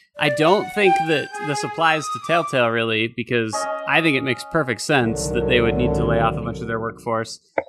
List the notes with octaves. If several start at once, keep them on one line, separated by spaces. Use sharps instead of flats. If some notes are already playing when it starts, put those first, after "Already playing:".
D5
F#5
G5
G6
G#4
E6
D#6
D6
C#4 D#5
C2 G#2 D3 D#3 F#3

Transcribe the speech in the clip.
I don't think that this applies to Telltale really because I think it makes perfect sense that they would need to lay off a bunch of their workforce.